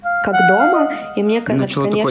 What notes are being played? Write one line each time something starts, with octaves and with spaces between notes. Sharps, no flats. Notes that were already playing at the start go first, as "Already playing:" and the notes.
F5
F#5
F5
D#5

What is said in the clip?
как дома. И мне, Начало конечно...